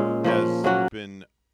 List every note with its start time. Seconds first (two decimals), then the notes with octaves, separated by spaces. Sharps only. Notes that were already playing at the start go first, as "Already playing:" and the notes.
Already playing: A#2 G#3 C#4 G#4
0.24 F3 A#3 C#4
0.64 F#3 A#3 C#4 F#4